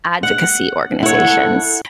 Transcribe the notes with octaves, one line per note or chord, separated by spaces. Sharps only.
F#5
E4 A4 C#5 F#5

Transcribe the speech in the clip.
advocacy organizations.